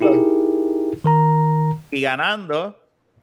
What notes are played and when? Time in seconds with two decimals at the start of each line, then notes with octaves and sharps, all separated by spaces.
0.01 D#4 E4 G4 G#4 A#4
1.04 D#3 A#4 A#5